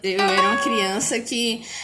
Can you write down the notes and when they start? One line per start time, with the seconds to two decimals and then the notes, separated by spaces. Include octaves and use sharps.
0.19 G4
0.28 F#4
0.37 C#5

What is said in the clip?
Eu era uma criança que...